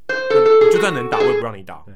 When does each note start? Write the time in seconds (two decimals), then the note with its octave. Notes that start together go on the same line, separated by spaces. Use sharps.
0.09 C5
0.30 A4
0.46 A4
0.61 G#4
0.75 F#4
1.12 A4
1.20 G#4